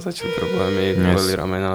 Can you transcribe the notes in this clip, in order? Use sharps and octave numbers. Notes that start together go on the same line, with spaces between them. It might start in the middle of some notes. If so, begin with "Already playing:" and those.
A#4 B4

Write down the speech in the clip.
začaly problémy, Yes. bolely ramena